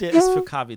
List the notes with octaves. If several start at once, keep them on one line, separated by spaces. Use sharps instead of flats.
E4
F#4